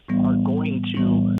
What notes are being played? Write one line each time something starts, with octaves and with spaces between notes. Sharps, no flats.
A2 E3 G3 B3
A2 E3 G3 B3